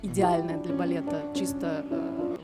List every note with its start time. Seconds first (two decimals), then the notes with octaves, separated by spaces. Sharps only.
0.18 F4
0.22 E4 G4
0.50 D4
0.69 C#4
0.88 C#4
1.07 D4
1.35 C#4
1.63 D4
1.91 C#4 E4
2.19 D4 F4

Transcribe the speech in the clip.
идеальная для балета, чисто э,